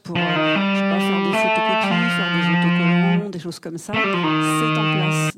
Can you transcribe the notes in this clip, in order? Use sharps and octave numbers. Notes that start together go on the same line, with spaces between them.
F3
D#3
G3
A3
G3
F3
A3
G3
F3
D#3